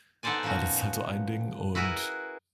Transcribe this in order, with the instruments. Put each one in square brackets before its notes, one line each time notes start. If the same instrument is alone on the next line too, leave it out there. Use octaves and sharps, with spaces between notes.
[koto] B3 D#4 A4 C5 D5 G#5
A#2 F3 B3 C#4 F#4
E4 F#4 G#4 A#4 B4